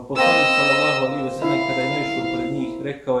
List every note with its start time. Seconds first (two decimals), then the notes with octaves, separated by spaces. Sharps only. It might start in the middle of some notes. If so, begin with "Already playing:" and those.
0.16 A#3 C4 B4 D#5 E6
1.42 E4 F5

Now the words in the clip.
poslanik sallallahu alaihi ve sellem kada je naišao pred njih rekao